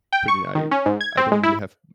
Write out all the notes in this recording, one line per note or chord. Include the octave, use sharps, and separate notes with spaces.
G5
C#6
D#3
C#4
G#2
G#6
C4
G#3
E4